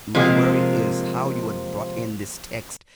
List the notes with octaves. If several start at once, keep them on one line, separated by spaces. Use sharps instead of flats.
C3 F3 G#3 A#3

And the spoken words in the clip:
my worry is how you had brought in this text,